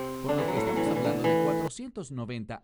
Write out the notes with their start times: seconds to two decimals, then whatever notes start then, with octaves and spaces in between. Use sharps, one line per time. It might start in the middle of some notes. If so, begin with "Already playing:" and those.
Already playing: C3 C4
0.28 D3 D4
0.38 E3 E4
0.48 F#3 F#4
0.57 A2 A3
0.67 F#3
0.76 E3
0.86 D3
0.95 E3
1.04 D3
1.24 E3